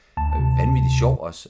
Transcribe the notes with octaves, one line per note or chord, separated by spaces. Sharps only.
D2 A5
C3